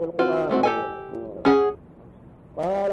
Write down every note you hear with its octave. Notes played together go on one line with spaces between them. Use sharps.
C4 F4 F#4
G#3 A3 C4 F#4
G4 A4 G#5
C#4 G#4 F#5